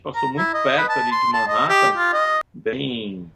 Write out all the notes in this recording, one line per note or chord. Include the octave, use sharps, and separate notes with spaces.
A#5
E4
D#5
B4
A5
C6
A5
D#5
G4
F4
D#5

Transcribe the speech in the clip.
passou muito perto ali de Manhattan, bem,